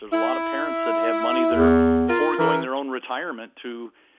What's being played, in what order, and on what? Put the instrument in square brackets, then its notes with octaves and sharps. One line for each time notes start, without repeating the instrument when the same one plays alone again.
[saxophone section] E4
[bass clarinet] E2
[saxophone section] F4 A#4
[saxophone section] E3 [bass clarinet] A#4